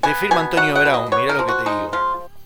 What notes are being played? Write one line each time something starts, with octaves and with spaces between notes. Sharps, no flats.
B3 G#5
B2 G#5
F#3 F#5
F#5
B2
D#5
B3 C#5
A#4
F3
F#4
G#3 D#4
F3 F4